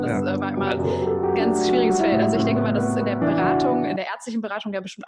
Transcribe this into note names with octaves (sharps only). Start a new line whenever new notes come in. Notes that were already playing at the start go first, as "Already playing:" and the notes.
Already playing: G2 D3 B3
G2
B3
F#2 G4
F#2 A4
B4
F#3 G4 A4
F#4
F#3 G4
D4
A3
F#4
F#3
G4
G3 F#4
E4
F#4
A2
E4
A2
C4
B3
B3
B3
E3 D4
F#4
E3